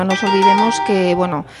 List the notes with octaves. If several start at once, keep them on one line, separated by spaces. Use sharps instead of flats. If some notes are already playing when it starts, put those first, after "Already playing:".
G4
A#4
A#4
G4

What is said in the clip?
no nos olvidemos que bueno,